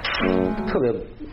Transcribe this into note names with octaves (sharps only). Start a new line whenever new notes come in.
F#2 A3
A3
G#3
F#3